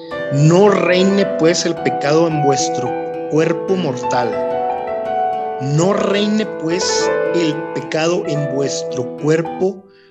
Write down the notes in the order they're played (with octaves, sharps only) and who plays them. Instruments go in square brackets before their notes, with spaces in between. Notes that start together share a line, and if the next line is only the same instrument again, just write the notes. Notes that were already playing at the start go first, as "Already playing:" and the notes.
Already playing: [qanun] E3
[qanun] C3 [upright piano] D5
[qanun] G3
[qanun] C3 [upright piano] E5
[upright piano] B4
[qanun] C3 [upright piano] C5
[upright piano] D5
[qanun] B3 [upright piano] E5
[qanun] E3
[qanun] G3 [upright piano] F#5
[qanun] E3
[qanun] E3 [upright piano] F#5
[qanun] E3
[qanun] E3 [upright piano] G5
[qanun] E3
A3
B2
C4
[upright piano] A5
G5
[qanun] B2
[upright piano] E5
[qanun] F#3 [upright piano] F#5
[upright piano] G5
[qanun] A3
[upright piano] E5
[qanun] A3 [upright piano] F#5
[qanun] A3
A3
[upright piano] E5
[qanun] A3 [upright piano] C5
[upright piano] B4
[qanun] E3
D4
[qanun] A3 [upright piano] A4
[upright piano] B4
A4
[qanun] E3 [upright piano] D5
[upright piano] C5
[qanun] E3
E3
E3
E3
[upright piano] E5
[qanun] B3 [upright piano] D5
[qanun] E3
B3
E3
[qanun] B3 [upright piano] G5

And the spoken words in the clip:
no reine pues el pecado en vuestro cuerpo mortal, no reine pues el pecado en vuestro cuerpo